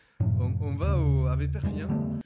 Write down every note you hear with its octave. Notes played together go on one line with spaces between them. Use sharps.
F#2 A2 C3 F3
D#2 C#3
F2 G3 G#3
D3 G3 A3 B3